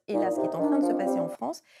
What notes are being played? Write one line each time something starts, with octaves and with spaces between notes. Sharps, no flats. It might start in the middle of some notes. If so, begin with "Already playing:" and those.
A#2 D#4
C3 D#4
D#3 D4
F3
C4
G3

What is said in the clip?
Et là, ce qui est en train de se passer en France,